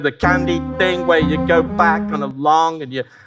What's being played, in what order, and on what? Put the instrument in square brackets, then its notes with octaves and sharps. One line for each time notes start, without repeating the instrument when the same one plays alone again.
[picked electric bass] D#2 D#3 G#3 D4 [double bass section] C4
[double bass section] C4
[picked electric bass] F1 D#2 D3 F3
[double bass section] G#3